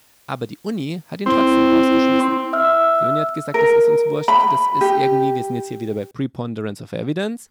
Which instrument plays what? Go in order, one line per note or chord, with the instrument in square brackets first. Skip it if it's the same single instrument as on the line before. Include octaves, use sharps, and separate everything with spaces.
[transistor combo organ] C4 [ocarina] E4
[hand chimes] E5 E6 F6
[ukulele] A#4
B5
G4